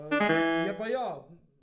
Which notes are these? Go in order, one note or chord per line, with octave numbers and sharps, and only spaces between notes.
D4
G#3
E3